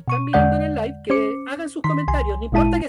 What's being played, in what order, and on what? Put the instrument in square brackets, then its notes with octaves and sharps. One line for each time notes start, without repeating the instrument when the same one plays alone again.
[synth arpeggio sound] B2 C#6 D#7
E2 D3 G#3 D5 F#5 G6
C#4 C5 D6 C#7
D#3 C6 B6
C2 G#5 C6
G#1 A#2 G#3 E4 A5 D#7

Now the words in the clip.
están mirando en el live que hagan sus comentarios, no importa que